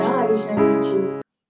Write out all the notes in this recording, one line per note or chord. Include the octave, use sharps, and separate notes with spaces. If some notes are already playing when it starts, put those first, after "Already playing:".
Already playing: C#3 F#3 E4 G#4
C#3 G#3 E4